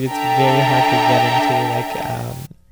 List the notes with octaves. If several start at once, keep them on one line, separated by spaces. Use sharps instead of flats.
D4 A4 E5 G5 A#5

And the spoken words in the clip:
it's very hard to get into like um